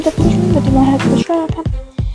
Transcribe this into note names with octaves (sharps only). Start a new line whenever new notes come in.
A2 E3 G3
E3 G3 A#3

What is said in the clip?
dazwischen, mit dem man halt das steuern kann.